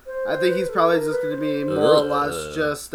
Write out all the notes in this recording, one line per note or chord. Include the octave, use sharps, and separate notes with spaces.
C5
C5
B4
A4
A#4
B4
C5
C5
B4
C5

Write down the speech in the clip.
I think he's probably just going to be more or less just.